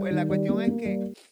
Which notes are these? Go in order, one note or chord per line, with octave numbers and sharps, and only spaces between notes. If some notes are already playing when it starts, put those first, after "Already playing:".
Already playing: G3
D#3
G3
A#3
A#3
G3